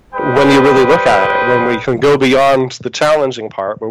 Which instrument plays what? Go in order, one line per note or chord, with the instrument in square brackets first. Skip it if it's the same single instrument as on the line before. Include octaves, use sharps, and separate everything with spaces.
[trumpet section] G3 B4 C5 G5 D#6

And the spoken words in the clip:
when you really look at it, when we can go beyond the challenging part, where